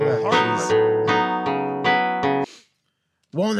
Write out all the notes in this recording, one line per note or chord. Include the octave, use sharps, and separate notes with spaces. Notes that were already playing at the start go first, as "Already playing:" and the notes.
Already playing: A2
F#3 B3 D#4
A2
F#3 B3 D#4
C#3
F#3 B3 E4 B4
C#3